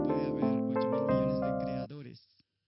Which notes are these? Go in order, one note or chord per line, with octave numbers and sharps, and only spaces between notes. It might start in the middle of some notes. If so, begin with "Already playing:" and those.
Already playing: D#2 D#3 A3 C4 D4 D#4 F4 G4
A4 C5
A2 A3 C4
A4 C5
A#4 D5
D2 C3 G3 C4 C5 D#5
D5 F5